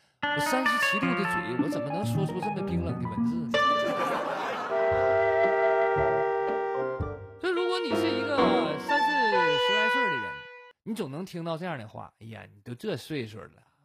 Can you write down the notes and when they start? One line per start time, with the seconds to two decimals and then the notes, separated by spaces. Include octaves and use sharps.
0.23 D4
0.46 D#4
0.66 D5
0.83 C#5
1.03 F3
1.25 A4
1.59 D4
1.72 D5
1.90 G#5
2.03 A#2
2.15 D#3
2.29 A#4
2.43 G#5
2.57 G3
2.69 F2
2.89 B2
3.05 B5
3.18 A#3
3.54 D5
4.70 G4 A#4 E5
7.57 A#4
7.90 G#2 E4 F4
8.38 F#3 B3 E4 A#4 C6 C#6
8.88 A5
9.32 B4